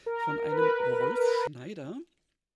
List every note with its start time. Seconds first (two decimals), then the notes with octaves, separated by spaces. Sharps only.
0.06 A#4
0.51 B4